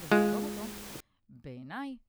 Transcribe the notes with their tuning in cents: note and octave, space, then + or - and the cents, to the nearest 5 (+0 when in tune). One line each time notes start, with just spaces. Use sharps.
G#3 +0 F4 +0